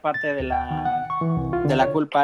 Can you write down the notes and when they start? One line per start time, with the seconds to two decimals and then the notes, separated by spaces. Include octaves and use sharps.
0.14 A6
0.40 D2
0.52 G5
0.71 D#3
0.85 F#5
1.10 C#6
1.21 E3
1.37 C2
1.53 F4
1.65 D3
1.81 C#5